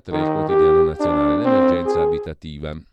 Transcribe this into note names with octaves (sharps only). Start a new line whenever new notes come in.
D#3
G4
D4
C4
G#4